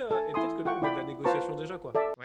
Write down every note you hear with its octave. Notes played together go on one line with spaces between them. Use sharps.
A4 G#5
E4 G#5 C6 D#6
F4 F#5 G5 C#6
E4 D5 G5 B5
F4 B4 C5 A5 A#5 C#6
A4 D5 E5 A5